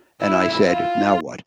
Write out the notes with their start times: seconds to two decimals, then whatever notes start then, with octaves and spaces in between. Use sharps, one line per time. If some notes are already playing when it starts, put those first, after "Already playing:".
0.20 E4
0.65 F4